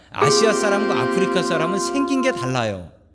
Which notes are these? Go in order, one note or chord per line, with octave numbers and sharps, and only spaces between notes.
A#3 C4 F4 G4 G#4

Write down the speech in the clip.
아시아 사람과 아프리카 사람은 생긴 게 달라요.